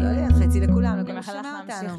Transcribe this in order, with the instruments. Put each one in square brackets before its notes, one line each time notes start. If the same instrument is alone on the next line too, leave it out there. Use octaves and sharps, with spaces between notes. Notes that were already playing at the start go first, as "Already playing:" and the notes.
Already playing: [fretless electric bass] D#2 [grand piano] B3
[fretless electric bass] D#2
F#3